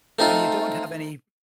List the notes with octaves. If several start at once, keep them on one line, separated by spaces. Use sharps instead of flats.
A3 C4 D#4 F4